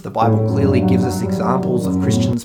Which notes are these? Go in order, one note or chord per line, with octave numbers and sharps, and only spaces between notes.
A2
A2
F#2
G2
F#3
F#3
G3
F#3
D#3
F#2
A2
B2